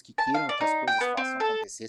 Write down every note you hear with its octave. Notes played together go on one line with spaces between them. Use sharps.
A5
F5
D5
D#4
G5
B3
C4
A4